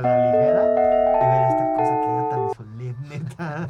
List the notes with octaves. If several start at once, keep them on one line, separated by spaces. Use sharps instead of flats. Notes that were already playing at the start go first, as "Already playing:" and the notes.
B3 D#5 F#5
A4 D#5
E5
B3 E5
D#5 F#5
A4 E5
G5
A5
F#4 E5 G5
D#4
A4 F#5 A5
A4
G4